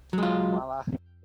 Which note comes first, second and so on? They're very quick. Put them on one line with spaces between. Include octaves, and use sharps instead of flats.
F#3 G#3 F4